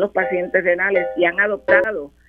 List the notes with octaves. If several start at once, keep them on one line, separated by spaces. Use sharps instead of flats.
C5 D#5 G5
C5 D#5 G5
F4 G#4 C#5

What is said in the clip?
los pacientes renales y han adoptado